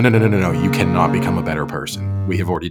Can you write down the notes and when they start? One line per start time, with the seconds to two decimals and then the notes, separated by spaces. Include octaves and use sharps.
0.14 B2
0.45 C#3 A#3
1.91 G2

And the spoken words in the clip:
no, no, no, no, no. You cannot become a better person. We have already